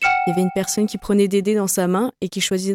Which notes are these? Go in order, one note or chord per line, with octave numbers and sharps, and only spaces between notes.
F#5 G5 F6 C#7 E7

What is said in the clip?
il y avait une personne qui prenait des dés dans sa main et qui choisissait